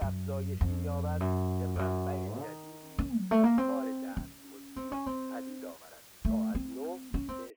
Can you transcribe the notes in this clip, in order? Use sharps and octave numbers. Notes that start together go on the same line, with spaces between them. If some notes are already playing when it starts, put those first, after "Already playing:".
F#2
F2
F#2
F2
F#2
D#3
C#4
F#3
A3
A#3
C4
C#4
C4
C#4
C4
A3
C4
C#4
C4